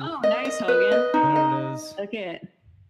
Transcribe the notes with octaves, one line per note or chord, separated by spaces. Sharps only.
D#5
D#5
B4
D#5
D#4
D#5